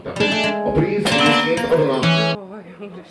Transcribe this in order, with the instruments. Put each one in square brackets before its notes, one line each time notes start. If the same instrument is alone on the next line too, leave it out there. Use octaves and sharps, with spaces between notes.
[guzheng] G3 G#3 [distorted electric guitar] D4
[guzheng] A3
G#3
[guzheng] A#3 [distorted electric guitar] D4
[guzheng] B3
A#3
A#3
[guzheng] E3 [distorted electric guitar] C#4